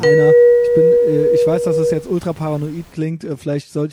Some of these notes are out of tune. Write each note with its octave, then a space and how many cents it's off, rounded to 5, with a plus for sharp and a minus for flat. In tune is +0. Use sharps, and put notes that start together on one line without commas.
B4 -45